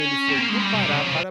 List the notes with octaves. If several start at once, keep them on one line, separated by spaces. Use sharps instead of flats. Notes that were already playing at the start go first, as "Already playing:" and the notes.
Already playing: C#4
C4
A#3
G#3
G3
C3
C#3
F3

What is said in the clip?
ele foi do Pará para